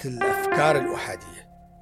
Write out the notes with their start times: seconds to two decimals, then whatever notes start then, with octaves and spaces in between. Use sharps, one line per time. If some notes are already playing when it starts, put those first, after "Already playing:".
0.21 G4
0.52 F4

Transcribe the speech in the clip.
الأفكار الأحادية.